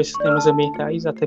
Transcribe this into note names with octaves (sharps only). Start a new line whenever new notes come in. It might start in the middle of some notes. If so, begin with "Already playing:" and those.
C#6
D5
F6
E6
A5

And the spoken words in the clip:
esses temas ambientais, até